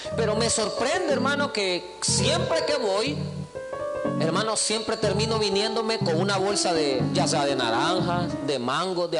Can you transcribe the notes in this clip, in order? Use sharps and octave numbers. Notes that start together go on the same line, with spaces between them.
D#5
F2 D3 F#3 D5
D5
C#5
D5
C#5
G4
A2 F#3 A3 C4 A4
F2 C3 E3 G#3 A#4
B4
C5
C5
B4
A#4
B4
F#2 D3 F#3
C5
C#5
D5
C5
C#3 F#3 A#3 D4 C#5
F2 C#3 E3 A4
G#4
G4
C3 D#3 G3
F4
E4
D4
D4
G2 D3 G3 C4 C#4
D4
E4
F#4
F4
E4
D#4
E2 C3 D#3 G#3 C#4
D4
D#4
D4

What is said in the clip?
Pero me sorprende, hermano, que siempre que voy, hermano, siempre termino viniéndome con una bolsa de, ya sea de naranjas, de mango, de